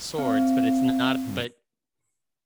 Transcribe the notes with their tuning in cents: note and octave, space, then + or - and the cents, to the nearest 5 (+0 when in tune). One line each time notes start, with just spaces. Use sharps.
C4 +0 F5 -30